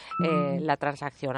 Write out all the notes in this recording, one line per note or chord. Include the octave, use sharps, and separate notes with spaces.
E6
F3
D#6